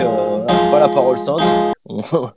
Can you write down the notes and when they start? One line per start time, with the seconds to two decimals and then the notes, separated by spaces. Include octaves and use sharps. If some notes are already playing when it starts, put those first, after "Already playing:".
Already playing: A#2 F3 G#3 F#4
0.49 F3 G#3 D#4
1.38 F3 G#3 D#4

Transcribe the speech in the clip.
euh, voilà, on n'a pas la parole sainte. On-